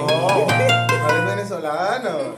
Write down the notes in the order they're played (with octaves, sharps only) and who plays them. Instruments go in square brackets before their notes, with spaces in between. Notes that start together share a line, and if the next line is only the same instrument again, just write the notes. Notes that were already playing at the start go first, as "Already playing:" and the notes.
Already playing: [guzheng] C3 D#3
G#5
G#5
A#2 F3 G5
F5
C5
B4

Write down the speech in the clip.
No. ¿Cuál es venezolano?